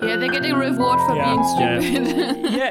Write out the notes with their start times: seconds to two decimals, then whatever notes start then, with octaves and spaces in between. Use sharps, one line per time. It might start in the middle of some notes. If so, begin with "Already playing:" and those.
0.01 F3 F#6
0.28 G6
0.40 C3
0.54 F6
0.79 F2 B5
0.99 A#5
1.18 F2 B5
1.37 G#5
1.56 F3 G5
1.96 A#3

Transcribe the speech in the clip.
Yeah, they get a reward for Yeah, being yeah. stupid. yeah,